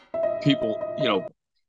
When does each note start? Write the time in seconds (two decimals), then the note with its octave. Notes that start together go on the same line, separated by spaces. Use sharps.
0.14 E5
0.23 D#5
0.62 D#5
0.81 D#5
1.00 D#5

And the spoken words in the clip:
people, you know,